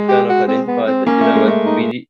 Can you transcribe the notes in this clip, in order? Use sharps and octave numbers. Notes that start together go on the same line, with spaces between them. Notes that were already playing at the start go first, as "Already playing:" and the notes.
Already playing: G#3
G4
F#4
C4
B3
C4
A#3 C#4
A3
G#3
A3
D#4